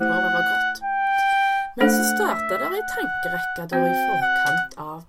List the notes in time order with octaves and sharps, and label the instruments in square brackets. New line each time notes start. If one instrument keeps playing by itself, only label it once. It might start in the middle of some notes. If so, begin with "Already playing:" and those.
Already playing: [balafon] A3 E4 G4 C5 [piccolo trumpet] F#5
[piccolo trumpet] G5
[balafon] A3 D4 A4 C5 [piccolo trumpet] F#5
[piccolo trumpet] E5
F#5
[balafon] C4 F#4 C5 [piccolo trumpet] G5
[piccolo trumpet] F#5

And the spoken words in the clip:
at håret var grått. Men så starta det ei tankerekke da i forkant av